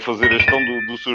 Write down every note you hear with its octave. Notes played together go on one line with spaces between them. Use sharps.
A#6
D#7
D7
A6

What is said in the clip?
fazer a gestão do, do seu